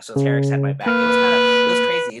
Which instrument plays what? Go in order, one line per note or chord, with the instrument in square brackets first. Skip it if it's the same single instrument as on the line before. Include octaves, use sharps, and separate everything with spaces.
[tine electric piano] C#3
[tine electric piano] A#3 F6 [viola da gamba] B4